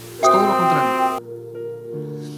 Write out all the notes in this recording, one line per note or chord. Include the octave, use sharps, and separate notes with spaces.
C4 F#4 C5 E5 G5 D#6